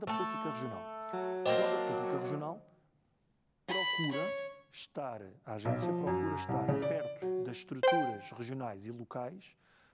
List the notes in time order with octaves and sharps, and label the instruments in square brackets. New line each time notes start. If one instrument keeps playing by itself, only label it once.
[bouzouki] A3 A4
[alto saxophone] F#3
[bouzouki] A#3 C4 D4 [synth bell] C5 D#5 G5
[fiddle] B5
C#5
[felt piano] B1
F3
F#2
C2
C#3
D5
F#3
[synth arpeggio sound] C5 G5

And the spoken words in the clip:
da política regional. Do lado da política regional, procura estar, a agência procura estar perto das estruturas regionais e locais